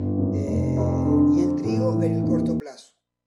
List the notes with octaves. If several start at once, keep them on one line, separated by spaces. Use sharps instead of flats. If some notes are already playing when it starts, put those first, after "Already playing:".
Already playing: G1
F#2
F1
F2
D3
F3
A2
E3
D#2